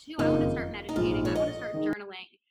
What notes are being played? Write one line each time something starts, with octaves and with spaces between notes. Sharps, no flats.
F#1 F2 D#3 A#3 D#4 F4
D#4
A#1 G#2 F3 F4
C#5
D#5
D#3 G#3 D#4